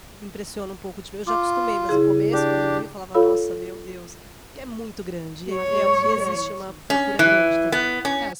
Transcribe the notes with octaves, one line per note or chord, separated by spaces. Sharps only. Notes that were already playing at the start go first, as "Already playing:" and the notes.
F4 D6
C#3 E4 G#4
D4 G4
F4 A4 C#5 F5 B5 E6
C#5
C#4
E3
B3
C#4